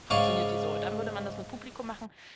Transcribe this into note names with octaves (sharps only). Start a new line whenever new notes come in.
G#2 C#3 D5 F5 G#5 C#6